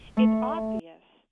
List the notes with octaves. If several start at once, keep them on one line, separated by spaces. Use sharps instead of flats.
A3